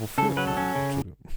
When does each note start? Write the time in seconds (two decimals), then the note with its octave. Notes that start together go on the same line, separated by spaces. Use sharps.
0.18 C#3 A4
0.37 F#3 B4
0.47 A4
0.57 C#4
0.75 C#3